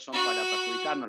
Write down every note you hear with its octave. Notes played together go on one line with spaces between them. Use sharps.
F#4